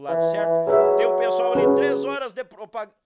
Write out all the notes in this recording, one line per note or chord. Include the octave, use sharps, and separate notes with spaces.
E3
E3
F#3 G#4 B4 E5
C#4 G#4 B4